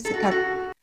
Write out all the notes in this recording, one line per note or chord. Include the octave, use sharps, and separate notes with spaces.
A4
F#4
A3
F#4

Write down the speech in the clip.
sự thật?